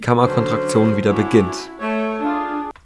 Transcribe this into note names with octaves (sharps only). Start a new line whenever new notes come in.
D3 F#3 C#4 C5
C#4 D4 E4 F#4
A3 C#5
D4 F4 G#4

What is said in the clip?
Kammerkontraktion wieder beginnt.